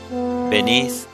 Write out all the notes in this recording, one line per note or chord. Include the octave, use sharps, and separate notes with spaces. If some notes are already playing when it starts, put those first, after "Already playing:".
B3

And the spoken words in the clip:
venid,